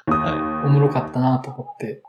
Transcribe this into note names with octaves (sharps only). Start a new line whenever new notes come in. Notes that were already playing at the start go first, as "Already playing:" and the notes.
D#2 D#6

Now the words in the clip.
はい。おもろかったなと思って。